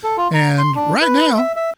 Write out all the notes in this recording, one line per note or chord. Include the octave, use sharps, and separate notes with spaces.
A4
F4
A#5
C6
D4
B4
E5
E5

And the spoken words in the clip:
And right now,